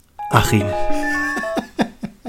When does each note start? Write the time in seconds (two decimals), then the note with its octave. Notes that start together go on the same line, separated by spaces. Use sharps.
0.19 G#5
0.32 G#4
0.47 F4
0.61 D#5
0.73 G#5
0.90 D4
1.03 A6
1.14 C#6
1.43 E5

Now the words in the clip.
Achim.